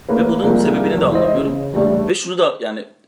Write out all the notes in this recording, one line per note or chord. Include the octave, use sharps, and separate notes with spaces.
A3 A#3 B4
C2 F3 G#3 A#3
B1 E2
E4 C5 D#5
C#3
E2 G3 A3 D4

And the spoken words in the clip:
Ve bunun sebebini de anlamıyorum. Ve şunu da yani